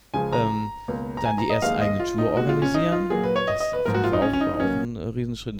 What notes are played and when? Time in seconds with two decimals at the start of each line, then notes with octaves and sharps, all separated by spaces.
0.14 C#2 C#3 F3 G#3 G#5
0.33 A#5
0.88 C#2 B2 A#3
1.17 A#5
1.25 G#5
1.38 A#5
1.50 D#5
1.62 D#2 D#3 G#3 F5
1.81 D#5
2.00 F4
2.18 D#4
2.36 A#2 G#3 F#4
2.49 F4
2.62 C#4
2.74 D#4
2.92 F4
3.10 A#2 F#3 A#3 G#4
3.24 B4
3.36 C#5
3.48 D#5
3.60 D#5
3.73 B4
3.85 G#2 F3 A#3 A#4
3.94 F#4
4.04 F4
4.13 D#4
4.22 C#4
4.33 C#4
4.41 D#4
4.54 D#4
4.60 F#3 A#3 C#4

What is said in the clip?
Ähm, dann die ersten eigenen Tour organisieren. Das auf jeden Fall auch, war auch ein äh, Riesenschritt.